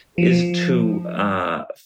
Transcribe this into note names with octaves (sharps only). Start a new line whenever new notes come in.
F3